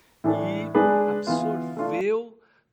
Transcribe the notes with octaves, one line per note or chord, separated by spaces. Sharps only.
A2 E3 A3 D4 A4
G#3 D4 G#4 B4
E3 B3 F4
A3 D4 F4